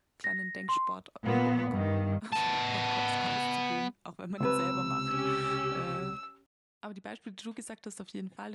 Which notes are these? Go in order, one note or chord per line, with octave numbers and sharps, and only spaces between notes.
A#6
C6
A#2 B3
G2 D#3
B3 A5
C#2 C3 B4 E6
C#4 G4